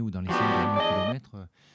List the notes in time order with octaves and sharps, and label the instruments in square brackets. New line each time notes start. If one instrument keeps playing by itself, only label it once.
[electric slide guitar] F3 B3 [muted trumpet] D4 [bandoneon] F#4 G4
[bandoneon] E2 G#4 [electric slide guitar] D5 D#5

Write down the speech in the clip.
ou dans les 5 derniers kilomètres.